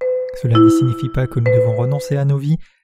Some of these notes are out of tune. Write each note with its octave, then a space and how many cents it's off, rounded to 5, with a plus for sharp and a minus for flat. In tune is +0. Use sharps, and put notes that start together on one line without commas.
B4 +45
E4 +0
B4 +40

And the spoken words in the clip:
Cela ne signifie pas que nous devons renoncer à nos vies,